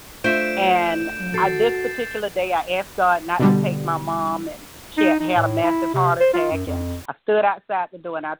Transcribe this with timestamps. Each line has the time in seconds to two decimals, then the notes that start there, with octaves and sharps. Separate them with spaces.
0.24 A3 D4 F4 C5 E5 G6 D7 E7
1.34 F#4 A4 A6 C7 D7
3.39 B2 D3 G3
4.97 D#4
5.20 D#4
5.35 A2
5.63 E4
5.94 C3
6.20 C5
6.33 F4
6.51 F#2
6.66 F2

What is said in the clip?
And mm. I, this particular day, I asked God not to take my mom, and she had had a massive heart attack, and I stood outside the door and I